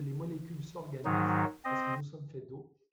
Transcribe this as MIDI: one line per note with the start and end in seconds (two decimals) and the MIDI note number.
1.05 1.45 44
1.05 1.45 51
1.05 1.45 54
1.05 1.45 63
1.65 1.94 60
1.65 1.94 75